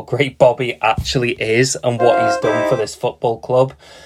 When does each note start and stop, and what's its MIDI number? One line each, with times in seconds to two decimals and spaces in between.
1.99 2.33 42
1.99 2.33 64
1.99 2.39 72
1.99 2.33 77
2.43 2.71 63
2.43 2.71 64
2.43 2.80 67
2.43 2.80 72
2.43 2.80 86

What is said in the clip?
great Bobby actually is and what he's done for this football club.